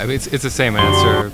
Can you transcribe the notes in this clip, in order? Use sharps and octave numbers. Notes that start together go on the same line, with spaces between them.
F#2 D3 F#3 D4 G4 C6